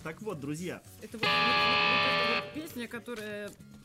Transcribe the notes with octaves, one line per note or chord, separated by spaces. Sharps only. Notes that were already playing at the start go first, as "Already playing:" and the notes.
G#4 D5